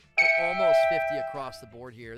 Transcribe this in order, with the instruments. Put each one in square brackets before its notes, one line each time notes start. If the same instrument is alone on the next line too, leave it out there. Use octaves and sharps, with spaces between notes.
[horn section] E5 G5 [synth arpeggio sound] C#7